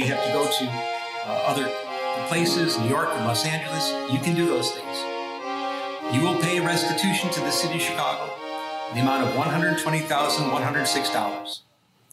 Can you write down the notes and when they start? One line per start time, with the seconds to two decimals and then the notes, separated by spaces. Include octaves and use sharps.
0.10 G#4 D#5 G5
0.69 F4 A#4 F5 G#5
1.29 G#4 C5 D#5 G5
1.87 C4 G4 C5 F5 G#5
2.47 A#3 C#4 G#4 D#5
3.06 D#4 G#4 D#5 G5
3.65 C#4 G#4 D#5 G#5
4.25 F4 G#4 C5
4.83 C#4 F4 A#4 F5
5.43 C#4 G4 C5 G5
6.01 D#4 G4 C5
6.60 D#4 A#4 F5 G#5
7.19 C4 F4 A#4 C#5
7.79 G#4 C5 F5
8.38 D#4 A#4 C#5 G5
8.97 F4 C5 F5 G#5
9.56 D#4 A#4 D#5
10.15 A#3 D#4 G4 C5
10.74 D#4 G4 C5 F5 G#5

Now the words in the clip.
have to go to uh, other uh, places, New York and Los Angeles. You can do those things. You will pay restitution to the city of Chicago in the amount of $120,106.